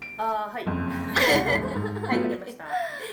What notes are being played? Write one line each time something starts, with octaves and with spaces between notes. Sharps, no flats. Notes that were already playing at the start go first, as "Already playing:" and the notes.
D7
F#1 F2
C#2 C3 F#5
D#1 G#1
G#2
F#3 A3 B3 F4